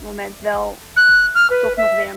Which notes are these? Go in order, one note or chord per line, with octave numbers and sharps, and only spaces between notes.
F#6
F6
B4
E5